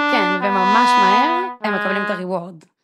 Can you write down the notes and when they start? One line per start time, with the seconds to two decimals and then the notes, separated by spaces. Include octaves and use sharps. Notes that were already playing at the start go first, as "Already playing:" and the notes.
Already playing: D4
0.42 B3
1.63 G#3